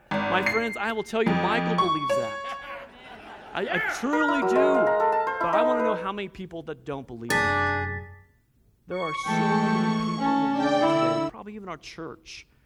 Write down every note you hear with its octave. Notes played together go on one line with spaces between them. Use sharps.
G#1
C7
F2
C#6
C#5
A#4
E4
F#3
G#3
F5
A#5
A4
A5
C5
E4
D#4
B4
F1 F#2 D4 G#4 A6 B6
C#6
E3 G#3 A3 G5 A5
C#4 A5
D4 D5 G5
D3 E4 E6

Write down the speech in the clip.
My friends, I will tell you, Michael believes that. I, I truly do. But I want to know how many people that don't believe that. There are so many people in the world today, probably even our church,